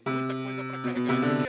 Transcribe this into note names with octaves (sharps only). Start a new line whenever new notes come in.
C3
B2
B2
C3
D3